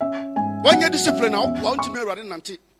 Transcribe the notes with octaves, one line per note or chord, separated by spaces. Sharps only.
C#4 E5
G#2 G#5
F#3 F#5
C#4 E5
E2 E5
C#6